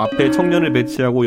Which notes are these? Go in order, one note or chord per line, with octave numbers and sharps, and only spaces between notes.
C#5
C#4
D#4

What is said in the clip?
앞에 청년을 배치하고